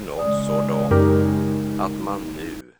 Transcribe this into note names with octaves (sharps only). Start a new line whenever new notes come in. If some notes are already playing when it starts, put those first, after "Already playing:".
C#3 G#3 D5 D#6
F#2 D#4 G4 A#4